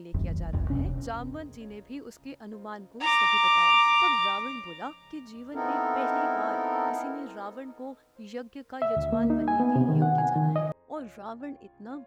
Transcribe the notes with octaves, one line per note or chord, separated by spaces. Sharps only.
D#1 G#1 F#2
F1 C2 F2
E1 A#1 C3 C#4
A#5 D6
B3 C4 D#4 E4 A4 A#4
E5
D2
A#3
D#4
G#5
B3
C3
D#3
F#5
G#5
D#3
D#5